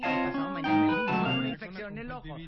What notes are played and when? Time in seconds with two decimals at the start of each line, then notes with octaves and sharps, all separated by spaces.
0.03 C4 F4 C#5 D#5 F5 A5
0.34 C#4
0.64 G#2 D#4 G5
0.89 B4
1.08 C#2 F#3 A3 A5
1.25 C3 F5